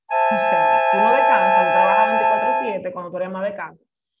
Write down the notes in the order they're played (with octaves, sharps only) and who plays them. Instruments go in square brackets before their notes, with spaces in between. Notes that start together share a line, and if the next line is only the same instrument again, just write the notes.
[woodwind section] C5 E5 G#5 A5